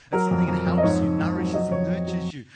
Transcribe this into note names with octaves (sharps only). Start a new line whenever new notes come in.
F#3 A#4
F2
F2
F2
D#5
G#2 C#5
G#2
G#2
F#3
F#3 D#5
F2 C#5
C4
F#3